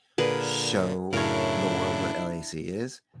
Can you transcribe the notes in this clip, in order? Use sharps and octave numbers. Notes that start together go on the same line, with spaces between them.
A#2 D3 G#4 A#4 B4
F#2 A2 C#3 D4 E4 A#4 C#5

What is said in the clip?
show the world what LAC is.